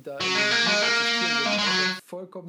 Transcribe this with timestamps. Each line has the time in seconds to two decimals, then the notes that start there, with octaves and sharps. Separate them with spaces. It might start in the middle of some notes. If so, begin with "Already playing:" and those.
0.20 F#3
0.35 G#3
0.51 A#3
0.68 G#3
0.84 A#3
1.46 G#3
1.59 G#3
1.67 F#3